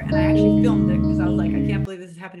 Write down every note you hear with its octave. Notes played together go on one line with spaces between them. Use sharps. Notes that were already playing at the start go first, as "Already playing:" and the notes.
Already playing: D#2 C#3 G#3
D#4
G#3
C#3
D#2
D#4
G#3
C#3